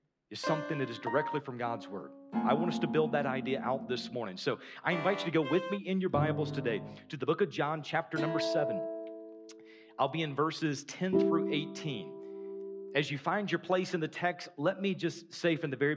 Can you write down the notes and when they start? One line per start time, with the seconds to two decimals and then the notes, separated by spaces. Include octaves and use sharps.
0.44 D4 C5
1.07 A#5
1.65 C#4
2.32 F2 A3 A#3 F4 F#5 G#5
4.90 E3 G3 D4 E4 F#4
5.42 C5
6.14 G#1 D3
8.16 A3 E4 A#5
11.13 G3 E4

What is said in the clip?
is something that is directly from God's word? I want us to build that idea out this morning. So I invite you to go with me in your Bibles today to the book of John, chapter number seven. I'll be in verses 10 through 18. As you find your place in the text, let me just say from the very